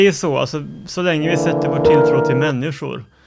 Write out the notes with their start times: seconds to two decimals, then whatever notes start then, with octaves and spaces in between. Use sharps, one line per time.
1.19 D3 E3 A#3
1.85 A#4